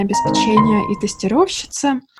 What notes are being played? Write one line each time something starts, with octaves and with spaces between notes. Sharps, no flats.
A#5
D#3 G#3 C4
A#5
D#2 C6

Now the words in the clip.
обеспечение, и тестировщица,